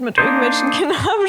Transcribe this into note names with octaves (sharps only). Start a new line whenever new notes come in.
A#3 D4 D#4 C5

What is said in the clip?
mit irgendwelchen Kindern am